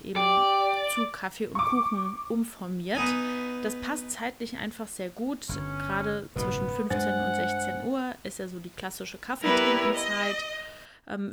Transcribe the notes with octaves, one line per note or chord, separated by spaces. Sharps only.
G4 D5
C#6 D6
B3 D#4 G#5
G1 C#4
F#1 G#2 B2 B3 B4
G2 G#3 C5 F#5 G#5 A6
G3 B3 E4 A#4 B4
D#5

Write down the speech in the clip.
eben zu Kaffee und Kuchen umformiert. Das passt zeitlich einfach sehr gut. Gerade zwischen 15 und 16 Uhr ist ja so die klassische Kaffeetrinkenzeit. Ähm,